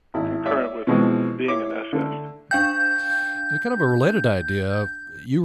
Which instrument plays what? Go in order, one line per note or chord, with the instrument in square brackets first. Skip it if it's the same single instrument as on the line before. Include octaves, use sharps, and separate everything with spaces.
[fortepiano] G#1 E4
C#5 D5 E5
B2 E3 F3 G#3 C4
E4 C#5 D6
D3 A3
[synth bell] D4 F5 G5 [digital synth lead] G6